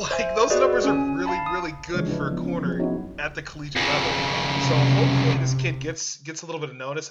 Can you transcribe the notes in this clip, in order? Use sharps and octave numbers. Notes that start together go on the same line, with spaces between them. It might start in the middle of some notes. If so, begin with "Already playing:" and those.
C5 E5 G#5
F#4 G#4 B4 C5 D5 D#5
C#4 G#5
F5 A5 B5
D#6
C#3 E3 F3 G#3 D4 C#5
G#3 D4 E4 B4
F3 B3
C#4
F3 F#3 C4 G#4
B3 C#4 D#4 E4 F#4 C#5
F2 C#3
C3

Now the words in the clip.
like those numbers are Mhm. really, really good for a corner at the collegiate level. Mhm. So hopefully this kid gets gets a little bit of notice.